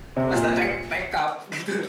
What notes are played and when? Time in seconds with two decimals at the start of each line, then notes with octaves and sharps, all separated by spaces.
0.16 C3
0.33 A#2
0.62 C#7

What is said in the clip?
Pasti take, take up gitu.